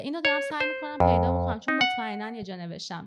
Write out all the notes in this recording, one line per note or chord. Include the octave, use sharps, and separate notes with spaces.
C#5
C5
F2
D#4
F#5